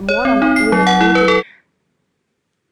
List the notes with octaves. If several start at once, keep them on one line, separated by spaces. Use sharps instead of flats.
C#5
C4
D#4
C7
F#3
F#5
E4
B4
A4